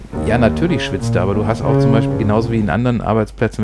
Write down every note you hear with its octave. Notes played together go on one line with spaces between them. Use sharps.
D#2
C#3
A#2
D#2
C#3
G2
C2